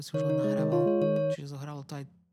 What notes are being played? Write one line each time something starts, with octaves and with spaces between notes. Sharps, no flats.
D#3 C#5
D#4 C#5
G#3 D#5
D#3
F4 C#5
G#3 C#5
D#3 C#5
C#5